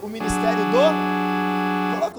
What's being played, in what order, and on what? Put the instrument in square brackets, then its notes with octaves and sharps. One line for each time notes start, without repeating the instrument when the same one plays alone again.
[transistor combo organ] F#3 D4 G#4